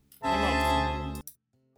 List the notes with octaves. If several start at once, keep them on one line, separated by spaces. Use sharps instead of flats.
D2 C#4 G#4 C5 E5 A5